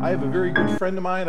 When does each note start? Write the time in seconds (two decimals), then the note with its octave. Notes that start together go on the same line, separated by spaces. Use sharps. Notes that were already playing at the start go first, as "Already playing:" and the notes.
Already playing: C2 C3 G#3 C4
0.56 A2 G#3 D4 G#6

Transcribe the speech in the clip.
I have a very good friend of mine.